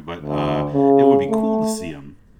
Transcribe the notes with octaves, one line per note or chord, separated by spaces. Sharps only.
D2
C#3
A3